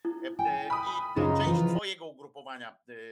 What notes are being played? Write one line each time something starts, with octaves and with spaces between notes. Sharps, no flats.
E4
G5 G#5
B5 D#6
F#2 C#3 D#4 F4 G#4 C5
E3 F3 F4 B4